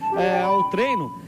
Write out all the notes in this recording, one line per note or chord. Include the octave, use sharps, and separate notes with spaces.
A5
G4
D5
G5
B5